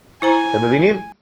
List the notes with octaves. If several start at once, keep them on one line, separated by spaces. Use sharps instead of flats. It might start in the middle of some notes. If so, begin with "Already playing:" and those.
E4 C5 G#5 A#5